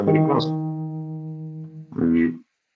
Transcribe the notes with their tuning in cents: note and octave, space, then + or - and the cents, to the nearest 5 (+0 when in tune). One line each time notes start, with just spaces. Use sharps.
D#3 +15